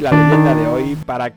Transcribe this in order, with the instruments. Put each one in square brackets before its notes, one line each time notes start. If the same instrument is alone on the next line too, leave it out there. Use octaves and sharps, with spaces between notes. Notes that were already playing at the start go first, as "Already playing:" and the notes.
[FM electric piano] D#3 [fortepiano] D4
[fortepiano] D#3